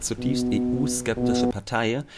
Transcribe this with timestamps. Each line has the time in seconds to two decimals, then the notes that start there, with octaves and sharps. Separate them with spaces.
0.19 B2
1.17 B2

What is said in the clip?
zutiefst EU-skeptische Partei,